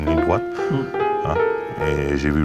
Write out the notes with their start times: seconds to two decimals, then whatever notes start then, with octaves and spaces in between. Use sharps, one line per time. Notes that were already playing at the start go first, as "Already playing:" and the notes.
0.07 E4
0.17 F4
0.59 G4
0.94 G4
1.00 G#4
1.35 A#4
1.39 A4
1.81 A#4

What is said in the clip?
une ligne droite. Mm. Hein. Et j'ai vu